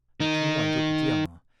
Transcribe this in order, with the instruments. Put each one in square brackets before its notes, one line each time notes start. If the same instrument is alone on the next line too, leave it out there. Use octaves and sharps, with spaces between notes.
[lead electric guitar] D#3 D#4